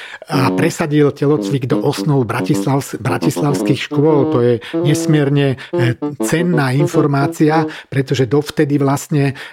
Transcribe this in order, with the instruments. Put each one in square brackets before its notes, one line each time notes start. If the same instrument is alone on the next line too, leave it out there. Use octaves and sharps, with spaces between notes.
[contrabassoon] F#2
G#2
G2
G#2
G2
F#2
G2
F2
E2
F2
F#2
A2
G#2
D3
E3
D#3
E3
F3
E3
F3
E3
D3
A2
B2
B2
F3
E3
E3
D#3